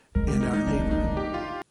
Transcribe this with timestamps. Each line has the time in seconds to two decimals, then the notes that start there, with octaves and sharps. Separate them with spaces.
0.15 G#3 A#4
0.28 G4
0.41 D#4
0.54 D#4
0.66 A#3 D4
0.79 C4
0.91 A#3 D#4
1.04 D3
1.17 G4
1.34 F4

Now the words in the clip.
and our neighbor.